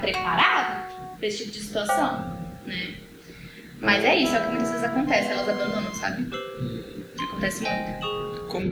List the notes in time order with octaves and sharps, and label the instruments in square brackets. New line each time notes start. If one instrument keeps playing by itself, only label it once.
[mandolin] F#4
[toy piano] C5 C#5 F5 G5 D6
[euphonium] A2
[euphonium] E2 [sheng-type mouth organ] E4
[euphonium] B3 [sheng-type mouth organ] C6
[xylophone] G4 B4 C5 E6 C7 F#7
C6
C5 D#5 G5 G#5 A#6
G#4 C#6 D#6 E7 F#7